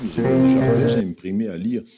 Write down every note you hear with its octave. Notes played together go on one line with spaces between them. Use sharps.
A#2
C3
C3
A#2
A#2